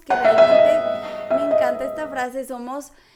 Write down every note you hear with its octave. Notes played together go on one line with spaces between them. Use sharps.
F#5
E5
E5
D#5
E5
D#5